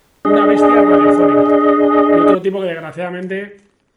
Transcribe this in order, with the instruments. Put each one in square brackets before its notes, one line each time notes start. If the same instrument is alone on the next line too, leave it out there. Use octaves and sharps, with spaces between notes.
[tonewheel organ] D4 G#4 D#5